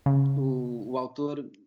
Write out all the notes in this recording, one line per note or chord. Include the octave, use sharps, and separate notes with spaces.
C#3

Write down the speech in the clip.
o, o autor,